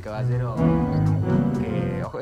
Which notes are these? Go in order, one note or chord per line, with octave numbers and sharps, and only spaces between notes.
B2
F#1 C#2 E3 A#3 B3 C#4
G#1 E2 D#3
C#3 E3 F#3 G3 A#3 B3
F#2 C3 F3